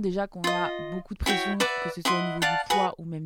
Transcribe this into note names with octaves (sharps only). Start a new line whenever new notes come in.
F4 D#5
E4 F#4 C#5 G5
B4 D5 E5 F#5
E4 D#5 F#5 C6
D5 F5 F#5 A5
F#4 G#4 B4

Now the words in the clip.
Déjà qu'on a beaucoup de pression, que ce soit au niveau du poids ou même